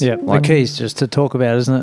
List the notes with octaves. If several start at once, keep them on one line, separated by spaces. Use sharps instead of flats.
F4
C#4
D3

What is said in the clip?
Yeah, Like, the key is just to talk about, isn't it?